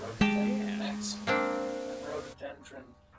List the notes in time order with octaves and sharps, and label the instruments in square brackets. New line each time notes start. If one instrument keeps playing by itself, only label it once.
[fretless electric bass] G#3 [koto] G4 G5 A5
[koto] A#3 C4 D4